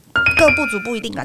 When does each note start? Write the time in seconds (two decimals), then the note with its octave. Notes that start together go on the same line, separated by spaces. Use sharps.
0.16 F6
0.26 D#7
0.37 D#7
0.48 D7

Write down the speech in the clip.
各部族不一定啊。